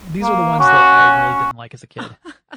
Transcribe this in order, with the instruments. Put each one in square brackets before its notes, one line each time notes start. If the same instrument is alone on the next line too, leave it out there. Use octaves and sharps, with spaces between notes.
[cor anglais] A#3
[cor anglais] C#4 [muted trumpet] F#4